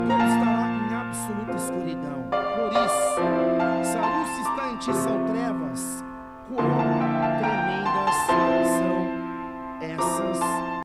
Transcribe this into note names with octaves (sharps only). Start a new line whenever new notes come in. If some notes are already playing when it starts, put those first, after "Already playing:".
Already playing: A#2 F3 A#3 F4
A#5
F5 A5
F3 C4 F4
D5 F5
D5 F5
F3 C4 E4
F5 A5
A#5
A5 C6
A#5 D6
C3 F3 A3
D3 F3 A#3 E4 A5 C6
A#5
F5 A5
E5 G5
F5 A5
G5 A#5
A5 C6
A5 C6
F3 C4 E4 A5 C6
F3 C4 E4 A#5 D6
A5 C6